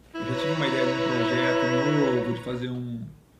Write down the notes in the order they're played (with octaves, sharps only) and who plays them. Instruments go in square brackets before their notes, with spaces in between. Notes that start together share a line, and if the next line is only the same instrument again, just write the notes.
[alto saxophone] E4 [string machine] B4 C#5 A#5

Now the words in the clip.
eu já tive uma ideia de um projeto novo, de fazer um,